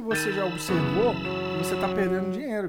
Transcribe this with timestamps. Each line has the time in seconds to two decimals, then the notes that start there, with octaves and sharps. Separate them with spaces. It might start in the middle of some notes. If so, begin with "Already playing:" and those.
0.11 D#3 A5 B5 E6 G6 A6 D#7
0.69 F#2 C#3 E3 B3
1.25 F#3 E7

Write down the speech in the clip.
você já observou que você está perdendo dinheiro,